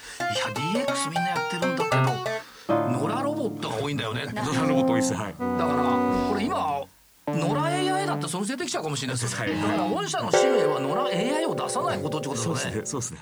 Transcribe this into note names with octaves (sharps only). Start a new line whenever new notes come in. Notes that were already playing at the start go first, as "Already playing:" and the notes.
F4
C5
A4
C#5
C#4
G5
A#4
C4
A4
C3
F#4
A3
A2 D3 D#4 F4
F3 C4
F#2 B3
D3
D#4 G#5
F#4 G#4 B4 C5 D5 G5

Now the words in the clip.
い、いや、DX みんなやってるんだけど、野良ロボットが多いんだよね。野良ロボット多いです。はい。だから、これ今、野良 AI だってそのせいできちゃうかもしれないですよね。だから御社の使命は野良 AI を出さないことってことですよね。そうですね。